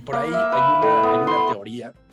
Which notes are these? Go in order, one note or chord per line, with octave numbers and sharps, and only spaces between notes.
A#3
E5
B4
A2
B3
C6